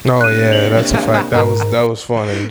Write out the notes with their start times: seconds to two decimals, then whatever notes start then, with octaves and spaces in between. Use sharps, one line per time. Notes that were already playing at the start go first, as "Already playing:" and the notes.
0.21 C3 A#3 D4 F#6 D#7
0.51 C#5 F7 F#7
1.35 G#2 A#4